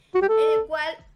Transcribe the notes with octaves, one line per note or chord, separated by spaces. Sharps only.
F#4
G4
A4